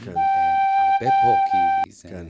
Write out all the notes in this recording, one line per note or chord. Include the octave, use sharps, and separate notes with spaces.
G5
G5
G5